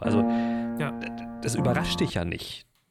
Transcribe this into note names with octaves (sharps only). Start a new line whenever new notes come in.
A#2 A#3
F2 F3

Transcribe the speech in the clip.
Also ja. das überrascht dich ja nicht.